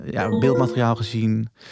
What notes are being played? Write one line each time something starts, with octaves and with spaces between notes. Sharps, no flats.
A#4
A3
B4
F4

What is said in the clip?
ja, beeldmateriaal gezien,